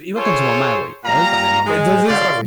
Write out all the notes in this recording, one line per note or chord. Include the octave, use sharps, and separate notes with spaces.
F4 G#4 A4 C5 C#5
A#2 G3 F5 A#5
G#3
B2 D3 C#5 D5 F5 C6